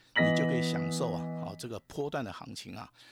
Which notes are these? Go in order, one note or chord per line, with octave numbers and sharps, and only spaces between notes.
E3 B3 D#5 A#6 B6 F#7